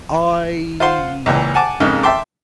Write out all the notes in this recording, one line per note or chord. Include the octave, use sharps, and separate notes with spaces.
F4 C5 F#5 C6
C#2 A#2 E3
F#5 G#5 A5 D6
F2 G#2 C#3 A#3 D#4
E5 G5 A5 C6 D6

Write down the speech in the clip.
I